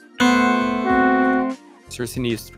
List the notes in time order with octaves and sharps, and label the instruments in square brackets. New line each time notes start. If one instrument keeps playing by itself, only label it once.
[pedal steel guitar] A3 C5 F#5 [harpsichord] B3
[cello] C4 [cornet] F#4